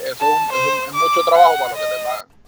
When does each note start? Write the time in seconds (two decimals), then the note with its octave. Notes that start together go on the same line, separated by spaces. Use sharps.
0.20 A5
0.53 C5
0.94 D6
1.35 F#5
1.76 D#5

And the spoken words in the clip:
eso, eso es mucho trabajo para lo que te pagan.